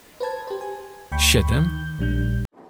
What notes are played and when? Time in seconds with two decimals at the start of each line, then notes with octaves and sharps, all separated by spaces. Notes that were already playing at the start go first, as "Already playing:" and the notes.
0.20 B4 C5 A5 G#6
0.47 G4 C5
0.61 G#5
1.12 D2 G5 B5 C#6 G6
1.52 D#3 G6
1.99 A#1 G3 D4 G6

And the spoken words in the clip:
7,